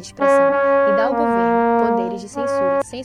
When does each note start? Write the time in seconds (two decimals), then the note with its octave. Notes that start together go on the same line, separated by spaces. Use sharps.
0.21 C#4
0.51 C#4
1.12 A#3
2.36 C#4